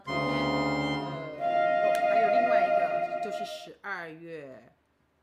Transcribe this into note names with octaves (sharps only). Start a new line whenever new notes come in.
D2 C#3 C6
D#5 F5